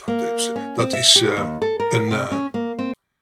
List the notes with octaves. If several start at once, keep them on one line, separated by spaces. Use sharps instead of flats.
A#3
C#4
C4
E5
G4
D#2
A4
A#4
C3
C#4
A#3
C4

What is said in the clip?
dat is uh, een. Uh,